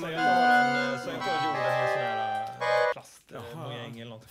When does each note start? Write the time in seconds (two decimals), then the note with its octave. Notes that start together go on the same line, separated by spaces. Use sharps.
0.17 B3 C5 F#5 F6 F#6
1.20 G5 B5 C#6 E6
1.54 G4 C5 D5 D#5 G#5 A5
1.96 G5
2.61 B4 C5 D5 D#5 G#5 C#6